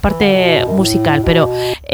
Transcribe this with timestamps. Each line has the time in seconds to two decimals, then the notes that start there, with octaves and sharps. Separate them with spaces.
0.07 E3
0.21 D3
0.34 B2
0.67 F#2
0.78 A2
1.23 B2